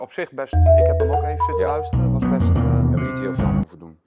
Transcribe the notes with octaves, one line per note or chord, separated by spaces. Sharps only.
E2
E5
B4
A4
F#5
B5
A#4
F#5
B1
F#3 B3
F2 A#3
D#2 B2 E3 A#3
C3
G1 C2 C#3